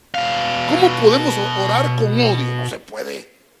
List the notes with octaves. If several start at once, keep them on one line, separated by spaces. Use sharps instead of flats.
B2 F5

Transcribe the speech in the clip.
¿Cómo podemos orar con odio? No se puede.